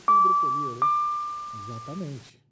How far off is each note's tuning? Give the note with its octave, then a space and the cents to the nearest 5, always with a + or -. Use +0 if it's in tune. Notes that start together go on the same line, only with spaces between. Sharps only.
D6 -20
D6 +25